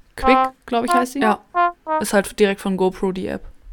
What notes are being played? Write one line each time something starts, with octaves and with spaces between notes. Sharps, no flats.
C4
F4
F#4
F4
D#4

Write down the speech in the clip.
Quick, glaube ich, heißt sie. Ja. Ist halt direkt von GoPro die App.